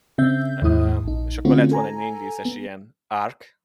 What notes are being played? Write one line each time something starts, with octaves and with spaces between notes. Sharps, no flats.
C#3 C4 E5 G6
D#2 G#2 E4 D#6
A#1 D#4
D3 A3 C4 C#4 F4 F#4
A4 G#5 A#5
B3